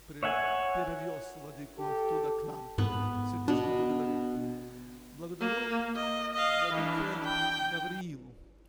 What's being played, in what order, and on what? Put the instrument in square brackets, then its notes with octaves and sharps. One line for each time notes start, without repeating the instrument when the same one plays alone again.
[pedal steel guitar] C#5 E5 F#5 G#5
[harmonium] G4 [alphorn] A4
[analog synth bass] G#2 [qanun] B3 B4
[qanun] B2 B3 [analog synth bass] D4
[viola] A#3
D#5
D#5 F5
E3 D4
G5